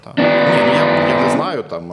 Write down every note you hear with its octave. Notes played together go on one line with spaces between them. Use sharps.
B3 D4